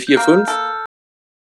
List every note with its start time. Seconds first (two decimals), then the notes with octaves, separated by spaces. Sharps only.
0.07 G6
0.16 A#3 F6
0.48 A4